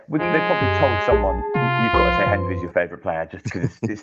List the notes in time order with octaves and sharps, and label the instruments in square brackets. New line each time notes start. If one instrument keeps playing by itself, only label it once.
[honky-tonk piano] F3 D7 [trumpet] G#3
[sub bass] F#2 [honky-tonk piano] G4
[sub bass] A#1 [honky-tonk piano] G#4 A5
[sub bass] C3 [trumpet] F4
[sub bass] B1 [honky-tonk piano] F3 B4 C6
[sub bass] F#2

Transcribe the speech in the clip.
They probably told someone you've got to say Hendry's your favourite player just because it's,